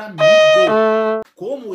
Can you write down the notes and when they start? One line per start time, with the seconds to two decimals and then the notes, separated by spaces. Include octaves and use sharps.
0.20 D#5
0.70 A3